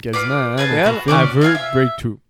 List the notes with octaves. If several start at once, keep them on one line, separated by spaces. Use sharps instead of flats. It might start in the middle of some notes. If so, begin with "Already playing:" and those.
F4 B4 D5
G#4 B4 E5 A5
B3 F#4
C#4 F#4 D5
F4 E5 F5 G#5
E5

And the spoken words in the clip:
quasiment. Hein, dans Elle, le film. elle veut breakthrough.